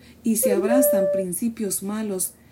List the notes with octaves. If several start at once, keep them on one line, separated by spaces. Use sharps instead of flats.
C5
B4
F4
G4
D5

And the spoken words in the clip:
y se abrazan principios malos